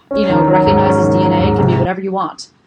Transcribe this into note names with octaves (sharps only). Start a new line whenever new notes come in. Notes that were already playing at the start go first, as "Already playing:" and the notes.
C#4
D#3
F#3
G#2
C#4
D#3
F#3
G#2
C3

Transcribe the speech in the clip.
you know recognizes DNA can be whatever you want.